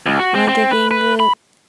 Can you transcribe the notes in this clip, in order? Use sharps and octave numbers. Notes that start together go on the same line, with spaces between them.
C#2
F#4
C4
C4
B4
B4
B5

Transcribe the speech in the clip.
マーケティング